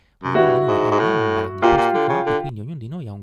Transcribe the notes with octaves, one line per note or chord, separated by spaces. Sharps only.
F#2
G2 E4 F#4
G#2
G#2
A2
A#2 F4 G4
A#2
D3
C#3
D3